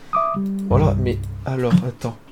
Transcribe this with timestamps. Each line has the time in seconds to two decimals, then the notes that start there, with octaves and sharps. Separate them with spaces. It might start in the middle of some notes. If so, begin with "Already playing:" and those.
0.13 E5 D6 D#6
0.36 G3
0.71 C2 G2